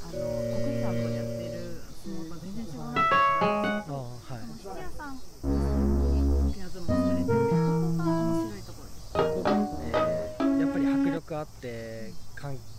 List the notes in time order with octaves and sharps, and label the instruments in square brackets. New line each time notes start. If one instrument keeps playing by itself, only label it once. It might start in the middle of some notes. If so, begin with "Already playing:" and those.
[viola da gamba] A#2 [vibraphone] F#4 C#5 D5
[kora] E5
C#5
G#3
F#5
[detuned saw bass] C#2
[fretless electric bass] F#2 B3 C4 [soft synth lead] D#5
[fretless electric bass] G#2 C3 A3 [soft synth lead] A#4
[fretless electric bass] E3
[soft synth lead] E4
[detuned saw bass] E2 [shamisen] A#4 D#5
[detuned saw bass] G#3 [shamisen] D4 F#4
[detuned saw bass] D#2
[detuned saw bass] E2 [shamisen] D#4 B4 D#5
[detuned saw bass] C#4 [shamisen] E4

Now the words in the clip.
の国技館とかでやっている相撲とは全然違うなと思ったんですけど、あはい。質屋さん実際に沖縄相撲をされててどこが面白いところですか？どこが、えーやっぱり迫力あって歓